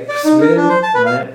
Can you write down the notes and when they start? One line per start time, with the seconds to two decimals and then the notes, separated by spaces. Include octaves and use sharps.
0.09 D5
0.24 D#4
0.41 A#4
0.56 D4
0.69 C5
0.83 A5
0.95 B4
1.06 F5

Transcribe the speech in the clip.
Perceber não é?